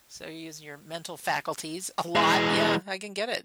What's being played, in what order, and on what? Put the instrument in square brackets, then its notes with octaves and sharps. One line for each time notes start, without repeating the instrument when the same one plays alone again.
[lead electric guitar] E3 G#3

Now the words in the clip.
So you use your mental faculties a lot. Yeah, I can get it.